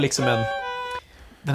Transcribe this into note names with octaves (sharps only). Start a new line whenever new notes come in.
C#5 G5
B4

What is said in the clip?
liksom en den